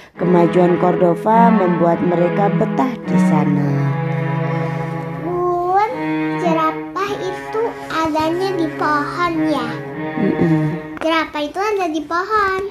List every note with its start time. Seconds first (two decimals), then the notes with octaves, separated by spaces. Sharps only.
0.18 E3 G#3
1.32 F#3 A3
1.90 E3 G#3
3.04 D#3 F#3
3.61 C#3 E3
5.91 D#3
7.05 C#3
8.20 C#3
9.35 D#3
9.64 C#3
9.92 D#3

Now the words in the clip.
Kemajuan Cordova membuat mereka betah di sana. Bun, jerapah itu adanya di pohon ya. Mm-mm. Jerapah itu ada di pohon.